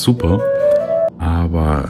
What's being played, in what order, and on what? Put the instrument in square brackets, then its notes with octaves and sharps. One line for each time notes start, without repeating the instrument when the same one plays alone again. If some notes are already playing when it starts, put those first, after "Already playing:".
[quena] B4
C#5
D5
E5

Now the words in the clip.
super, aber